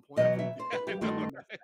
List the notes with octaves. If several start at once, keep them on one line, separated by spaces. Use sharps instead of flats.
E2 B2 F#3 D#5
E5
C5
B4
G4
G2 D#3 A3 C4 F#4